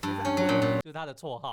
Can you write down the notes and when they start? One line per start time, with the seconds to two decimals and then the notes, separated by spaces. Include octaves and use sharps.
0.03 G2
0.25 C#4
0.37 F#3
0.49 A#2
0.62 A#2